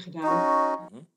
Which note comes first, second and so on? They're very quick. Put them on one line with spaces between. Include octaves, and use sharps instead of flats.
D#4 F#4 C#4